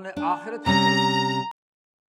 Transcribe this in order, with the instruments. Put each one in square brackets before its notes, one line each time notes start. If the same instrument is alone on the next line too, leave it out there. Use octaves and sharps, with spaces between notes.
[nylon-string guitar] D4
[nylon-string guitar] C3 G3 C#4 [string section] A#5